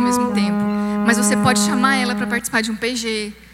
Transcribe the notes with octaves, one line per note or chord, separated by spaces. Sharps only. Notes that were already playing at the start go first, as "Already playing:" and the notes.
Already playing: B3
G#3